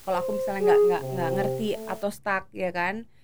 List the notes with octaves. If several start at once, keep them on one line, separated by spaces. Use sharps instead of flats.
C5
G#4
C3
A3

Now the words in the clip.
Kalau aku misalnya nggak nggak nggak ngerti atau stuck ya kan?